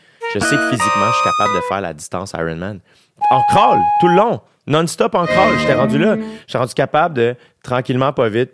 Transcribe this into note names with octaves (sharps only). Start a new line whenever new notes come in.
A#4
A#3 E4 D#5 F#6
C5 D5 A#5 D#6
B4
G#5
D#2 C5 D#5
A3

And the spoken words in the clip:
je sais que physiquement, je suis capable de faire la distance Ironman. En crawl, tout le long, non-stop en crawl. J'étais rendu là. J'étais rendu capable de, tranquillement, pas vite.